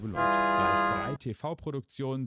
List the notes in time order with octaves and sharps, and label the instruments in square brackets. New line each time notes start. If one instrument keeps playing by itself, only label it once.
[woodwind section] E3 G3 G#4 [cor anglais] F4